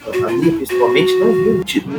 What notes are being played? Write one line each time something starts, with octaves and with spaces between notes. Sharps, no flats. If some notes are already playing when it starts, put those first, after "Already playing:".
F#4
F4
E4
F#4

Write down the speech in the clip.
a minha principalmente, não viu um título,